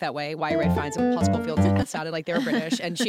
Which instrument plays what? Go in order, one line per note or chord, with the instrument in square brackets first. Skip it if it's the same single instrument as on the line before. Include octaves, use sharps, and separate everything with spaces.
[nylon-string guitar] E4
F2
A4
B3
G2
A#3
G2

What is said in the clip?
that way, why Ralph Fiennes and Paul Scofield sounded like they were British, and she